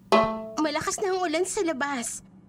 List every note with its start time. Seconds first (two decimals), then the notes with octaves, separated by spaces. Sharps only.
0.12 A3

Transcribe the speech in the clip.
Malakas na ang ulan sa labas.